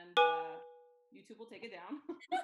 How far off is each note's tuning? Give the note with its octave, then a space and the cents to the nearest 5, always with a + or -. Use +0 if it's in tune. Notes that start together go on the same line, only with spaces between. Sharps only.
B4 -20 G#5 -5 D6 +20